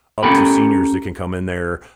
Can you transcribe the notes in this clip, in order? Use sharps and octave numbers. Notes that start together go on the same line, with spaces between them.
C#4 G4 A4 A#4 G5 B5